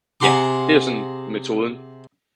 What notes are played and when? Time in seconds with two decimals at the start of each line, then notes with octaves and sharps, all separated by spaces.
0.20 C3 G#4 F#5 A#5 C6 D6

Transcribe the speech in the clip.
ja, det er jo sådan metoden.